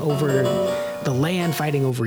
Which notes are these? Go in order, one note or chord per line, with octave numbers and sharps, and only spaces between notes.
F#3 A3
B1 G#2 B2 G3 A#5
F#2 A#2 G3 C4 F#4 B5
B3 C#4 D4 A#4
F4 A#4 C#5 F#5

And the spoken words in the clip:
over the land, fighting over